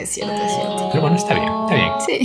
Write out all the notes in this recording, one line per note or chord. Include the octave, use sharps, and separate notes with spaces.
G#3
F#3
G#3
F#3
G#3
A3
C#4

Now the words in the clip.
Es cierto, es cierto. Pero bueno, está bien, está bien. Sí.